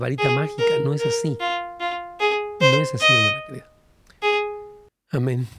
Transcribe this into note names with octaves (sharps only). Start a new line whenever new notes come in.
G#4
A#4
A#4
F4
F4
G#4
C5
D#5
G#4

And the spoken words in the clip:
varita mágica. No es así. No es así, hermana querida. Amén.